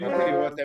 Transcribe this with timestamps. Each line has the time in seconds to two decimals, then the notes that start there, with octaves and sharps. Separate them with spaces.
0.02 B2
0.07 C#4
0.13 F3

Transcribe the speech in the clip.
no interior até